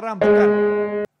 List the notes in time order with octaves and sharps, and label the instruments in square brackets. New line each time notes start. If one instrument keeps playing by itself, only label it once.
[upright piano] G#3